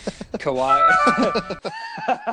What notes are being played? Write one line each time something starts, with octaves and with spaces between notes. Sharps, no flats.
E5
E5
F#5
D5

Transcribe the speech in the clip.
Kawhi!